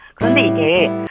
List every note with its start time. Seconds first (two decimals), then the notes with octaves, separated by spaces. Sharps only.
0.21 A2 G3 B3 E4
0.75 A2 G3 B3 E4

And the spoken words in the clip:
그런데 이게